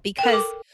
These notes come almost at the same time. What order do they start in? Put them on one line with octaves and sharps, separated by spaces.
G5 A#4 A4 D6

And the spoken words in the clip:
because